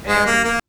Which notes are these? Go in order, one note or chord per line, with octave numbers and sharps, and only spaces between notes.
G#3
A#3
A#3